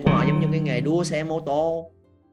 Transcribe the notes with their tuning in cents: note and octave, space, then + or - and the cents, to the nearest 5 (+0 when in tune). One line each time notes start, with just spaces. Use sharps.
D#3 -40 F#3 +10